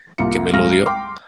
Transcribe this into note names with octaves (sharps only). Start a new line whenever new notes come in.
C2 A#3 F4 C#7
C2 G#3 F5 F6 A#6
C7
G5 C6 D6 F6